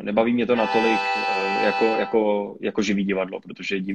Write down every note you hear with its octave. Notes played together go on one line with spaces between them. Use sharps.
G4 B4 E5 G5 A5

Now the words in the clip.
Nebaví mě to natolik eh, jako, jako, jako živý divadlo, protože